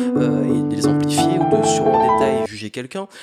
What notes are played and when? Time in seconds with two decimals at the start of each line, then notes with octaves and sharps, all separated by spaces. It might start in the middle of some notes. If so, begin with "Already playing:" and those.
Already playing: B3 C4
0.16 D3
0.49 D3
0.84 D3
1.18 E3 F#5
1.41 G5
1.52 A3
1.63 G5
1.86 A3 G5
1.94 A5
2.00 G5
2.09 B5
2.20 A3